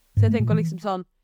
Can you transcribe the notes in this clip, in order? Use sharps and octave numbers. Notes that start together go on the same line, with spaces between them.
G#2
A3
A#2
E3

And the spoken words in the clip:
Så jeg tenker liksom sånn